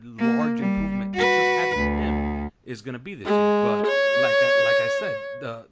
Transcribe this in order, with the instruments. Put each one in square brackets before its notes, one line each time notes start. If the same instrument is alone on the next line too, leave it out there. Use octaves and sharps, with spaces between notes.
[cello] A#3
G3
F#4 B4
D2
[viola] G#3
C#5